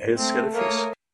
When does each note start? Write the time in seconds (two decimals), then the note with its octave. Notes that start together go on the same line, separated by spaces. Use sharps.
0.16 A3 C4
0.55 A#3 A#4 C#5 D#6